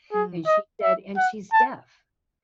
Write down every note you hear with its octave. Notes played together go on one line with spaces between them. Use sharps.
G#4
D#5
E5
F#5
A5